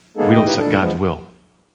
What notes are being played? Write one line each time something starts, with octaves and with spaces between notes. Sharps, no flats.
G#3 A#3 B3 D#4 G#4 A4
E2 G#2 A3 D#5 G5
C#3 D#4 E4 G4 B4
A#2 G3 D4 A4
F3 G#3 B3